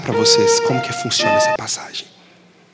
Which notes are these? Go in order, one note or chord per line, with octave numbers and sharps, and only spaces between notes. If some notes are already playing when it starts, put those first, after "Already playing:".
A#4
F5
D#5 A5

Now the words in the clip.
para vocês como que funciona essa passagem.